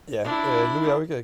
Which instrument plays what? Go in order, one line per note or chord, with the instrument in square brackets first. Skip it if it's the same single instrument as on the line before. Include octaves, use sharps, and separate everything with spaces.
[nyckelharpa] D4 E4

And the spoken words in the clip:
Ja, øh, nu er jeg jo ikke...